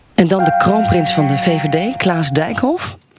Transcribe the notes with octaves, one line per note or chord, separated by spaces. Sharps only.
F#3 F5 G5